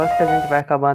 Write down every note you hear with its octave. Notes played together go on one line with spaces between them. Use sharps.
F5
D#5
B4
F#5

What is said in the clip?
acho que a gente vai acabar